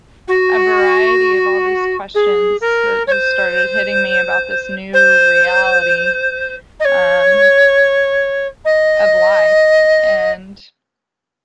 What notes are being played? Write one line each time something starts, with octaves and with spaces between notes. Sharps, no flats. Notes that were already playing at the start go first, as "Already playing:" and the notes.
F#4
G#4
A#4
C#5
C5
C5
D#5
C#5
D#5